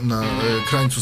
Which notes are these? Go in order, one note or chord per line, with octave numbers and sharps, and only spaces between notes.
C3
A3 D4
C#5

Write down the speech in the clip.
na e, krańcu